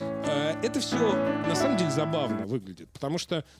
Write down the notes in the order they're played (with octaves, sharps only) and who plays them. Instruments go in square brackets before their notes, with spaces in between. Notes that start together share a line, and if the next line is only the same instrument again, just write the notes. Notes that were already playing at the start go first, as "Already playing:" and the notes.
Already playing: [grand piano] A2 E3 C#4
D4
A2 E3 B3
C#4
D4
D4
F#4
E4
A2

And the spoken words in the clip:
Э, Это все на самом деле забавно выглядит, потому что